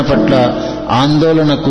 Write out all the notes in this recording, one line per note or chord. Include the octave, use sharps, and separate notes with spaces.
F3 A3 D#4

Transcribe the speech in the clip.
పట్ల ఆందోళనకు